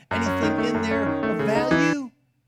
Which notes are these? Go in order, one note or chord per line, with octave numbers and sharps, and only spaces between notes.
F#2
C#4
D#3
A3
F#2
C#4
D#3
A3
C#3
D#4
E3